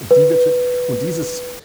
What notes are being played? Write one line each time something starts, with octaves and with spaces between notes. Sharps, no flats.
B4